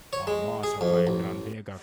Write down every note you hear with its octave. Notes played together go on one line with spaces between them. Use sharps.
C#5
G#3
G#4
F2
A1